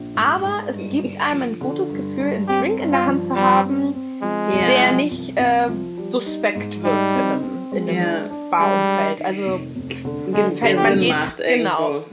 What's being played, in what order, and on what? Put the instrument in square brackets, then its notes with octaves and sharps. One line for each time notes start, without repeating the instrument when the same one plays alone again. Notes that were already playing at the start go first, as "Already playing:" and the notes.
Already playing: [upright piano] A#1
G#2
G#2
G2
D3
F3
D3
G2
G2
[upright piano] C4 [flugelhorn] G4
[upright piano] G2
[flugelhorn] F4
[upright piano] F3
[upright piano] G2 [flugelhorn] G3
[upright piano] C4
C4
[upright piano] F3 [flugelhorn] G#3
[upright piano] C2
F3
C2
C2
F3
G3
D#4
G#2
[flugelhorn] G3 [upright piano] D#4
[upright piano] C4
C4
G#3
D4
D4
[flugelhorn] G3 [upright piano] G#3
[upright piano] D4
D#3
F1
F1
D3
[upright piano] D3 [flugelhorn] G#3
[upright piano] D3
[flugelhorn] G4
[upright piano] F1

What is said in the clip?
Aber es gibt einem ein gutes Gefühl, einen Drink in der Hand zu haben, Ja. der nicht äh, suspekt wirkt in einem, in einem Ja. Barumfeld. Also es fällt, man Sinn geht, genau, irgendwo.